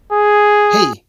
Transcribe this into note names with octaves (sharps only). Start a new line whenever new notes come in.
G#4